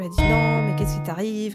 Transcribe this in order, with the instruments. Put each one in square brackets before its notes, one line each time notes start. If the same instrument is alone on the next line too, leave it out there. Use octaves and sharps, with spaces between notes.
[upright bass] D3 [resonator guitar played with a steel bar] B3 D#4